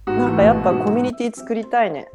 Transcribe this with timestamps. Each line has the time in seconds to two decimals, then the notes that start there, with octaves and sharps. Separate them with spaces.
0.07 G#2 F#4
0.22 E3 A3
0.38 B2
0.55 G#3 B3
0.70 G#2 F#4
0.86 F#3 B3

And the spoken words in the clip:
なんかやっぱコミュニティ作りたいね。